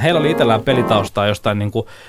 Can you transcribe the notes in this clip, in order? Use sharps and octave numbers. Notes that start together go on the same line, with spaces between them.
C3 A#3 C4 C#4 G#4
D#3 F3 G3 A3 C4